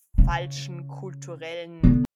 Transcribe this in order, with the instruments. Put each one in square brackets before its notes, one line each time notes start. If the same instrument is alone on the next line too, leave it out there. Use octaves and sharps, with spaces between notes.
[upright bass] C#3
D3 B3